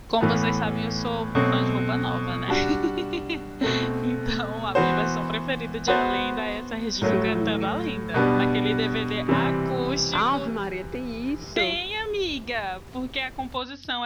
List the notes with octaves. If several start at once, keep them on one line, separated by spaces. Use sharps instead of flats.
A2 E3 B3
B2 F#3 A3 C4
G3 D4 F#4
B2 A3 C4
E3 B3 F#4 C5
B3 F#4 C5
A2 F#3 A3
B2 G3 B3 D4
C3 E3 G3 C4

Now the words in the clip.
Como vocês sabem, eu sou fã de roupa nova, né? então, a minha versão preferida de A Lenda é essa Regina Sim, cantando. A Lenda. Naquele DVD acústico. Ave Maria, tem isso? Tem, amiga, porque a composição